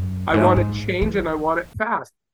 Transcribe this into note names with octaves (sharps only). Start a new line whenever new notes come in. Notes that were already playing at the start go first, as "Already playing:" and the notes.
Already playing: F#2
F#2
G#2
G#2
E3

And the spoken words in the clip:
I Yeah. want to change and I want it fast.